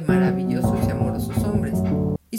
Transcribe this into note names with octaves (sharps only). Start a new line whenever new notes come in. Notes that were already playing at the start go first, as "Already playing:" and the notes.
F#3
F#3
B2
A1
A1
A1
A1
A1
A1
F#2
D3